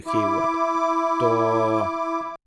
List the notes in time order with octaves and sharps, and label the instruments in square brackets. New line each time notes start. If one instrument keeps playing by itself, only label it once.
[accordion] E4 D6